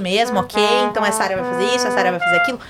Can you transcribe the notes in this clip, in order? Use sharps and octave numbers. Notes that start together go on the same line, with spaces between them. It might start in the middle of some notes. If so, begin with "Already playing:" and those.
B3
G#3
A3
B3
F5